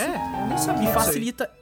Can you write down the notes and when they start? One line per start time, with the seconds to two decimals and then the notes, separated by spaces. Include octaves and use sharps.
0.15 F2 G#5 A#5
0.33 C3 G5 A5
0.50 D#3 F#5 G#5
0.68 F2 E5 F#5
0.85 D2 D5 E5